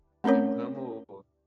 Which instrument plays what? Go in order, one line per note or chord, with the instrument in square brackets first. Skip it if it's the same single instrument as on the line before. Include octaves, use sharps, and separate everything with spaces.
[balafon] A3 C4 C#4 A#4 C#5